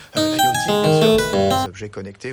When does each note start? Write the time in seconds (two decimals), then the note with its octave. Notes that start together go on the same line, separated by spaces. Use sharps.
0.17 D#4
0.39 G5
0.55 G#5
0.68 G#3
0.84 D#3
1.02 A3
1.18 B4
1.33 G2
1.51 C4